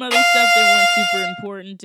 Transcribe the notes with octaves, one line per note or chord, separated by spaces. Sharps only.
F5